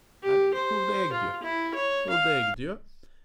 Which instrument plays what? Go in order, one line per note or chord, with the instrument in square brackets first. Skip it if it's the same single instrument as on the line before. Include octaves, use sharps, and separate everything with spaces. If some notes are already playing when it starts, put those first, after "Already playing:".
[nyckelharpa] G4
C5
F4
E4
C#5
F5